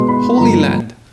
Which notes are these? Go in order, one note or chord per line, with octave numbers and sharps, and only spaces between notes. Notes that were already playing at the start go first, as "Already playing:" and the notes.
Already playing: B2 G#3 B3 C6
B5
G2 D3 F3 A#3 A#5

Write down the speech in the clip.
Holy Land,